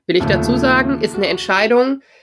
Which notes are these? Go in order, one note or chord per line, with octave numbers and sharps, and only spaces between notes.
D#2 C#3 F3 A3 A4
F#4